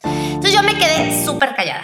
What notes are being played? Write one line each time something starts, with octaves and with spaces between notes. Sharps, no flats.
D2 D3 F3 A5
A#1 A#2 G3 A#3 D4 G5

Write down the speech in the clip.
Entonces yo me quedé súper callada.